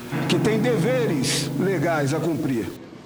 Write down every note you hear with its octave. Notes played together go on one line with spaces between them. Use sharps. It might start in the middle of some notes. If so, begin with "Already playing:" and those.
C#3 E3 A#3 D#4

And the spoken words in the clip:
que tem deveres legais a cumprir.